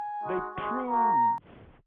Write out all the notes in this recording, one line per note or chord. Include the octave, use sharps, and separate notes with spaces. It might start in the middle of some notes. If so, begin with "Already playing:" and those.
Already playing: G#5
G#3 D#4 F#4
G#3 F#4
A#3 F#4 A#5